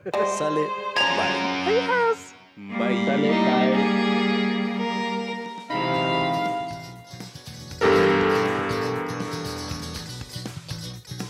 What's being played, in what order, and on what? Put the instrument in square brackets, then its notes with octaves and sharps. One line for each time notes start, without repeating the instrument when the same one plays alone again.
[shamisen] G3 G#3 [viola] G#4 C5
[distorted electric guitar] F#2 A#5 [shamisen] F3 C#4 [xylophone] G#6 F7
[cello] G3 A#3
[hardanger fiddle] D#4
G#4
A#4
[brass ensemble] C3 G#3 C4 [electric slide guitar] E3 D#4 [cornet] F5 [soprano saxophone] B5
[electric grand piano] E2 G2 G4 A4 A#4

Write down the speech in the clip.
Sale, bye. Adiós. Bye. Dale, bye.